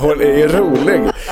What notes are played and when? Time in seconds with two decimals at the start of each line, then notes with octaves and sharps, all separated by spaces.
0.03 D3
0.20 A3 C4 E4 G4
0.36 D3
0.53 A3 C4 E4 G4
0.69 D3
0.86 A3 C4 E4 G4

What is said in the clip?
hon är ju rolig.